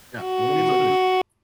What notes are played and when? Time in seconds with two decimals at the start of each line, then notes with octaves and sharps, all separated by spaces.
0.23 F#4